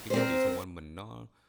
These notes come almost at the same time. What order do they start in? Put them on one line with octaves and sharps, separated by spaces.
C5 C4 A#4